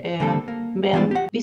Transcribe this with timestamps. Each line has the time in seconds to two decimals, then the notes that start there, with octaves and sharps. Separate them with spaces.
0.20 D3 G3 A#3 C4 A4
0.48 A#3
0.93 E3 G3 B3 E4 F4 D5
1.11 G4 F#5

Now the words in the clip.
Eh, men vi